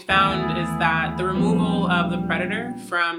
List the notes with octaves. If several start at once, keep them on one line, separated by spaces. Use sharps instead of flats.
D#2 E3 A3 B3 E4 G#4 A6
A#1 F3 G3 B3 C4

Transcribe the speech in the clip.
found is that the removal of the predator from